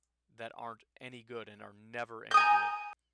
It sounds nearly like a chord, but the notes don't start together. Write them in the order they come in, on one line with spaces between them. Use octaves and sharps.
G6 D#6 G#5 A#5